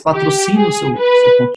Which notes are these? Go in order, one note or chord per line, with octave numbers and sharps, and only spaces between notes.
G4
G#4
B4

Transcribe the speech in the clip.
patrocinam o seu, seu ponto